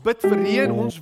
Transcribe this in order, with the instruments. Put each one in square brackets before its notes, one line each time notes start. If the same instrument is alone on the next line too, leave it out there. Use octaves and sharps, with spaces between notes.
[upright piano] G#3 G4
G#3
A#2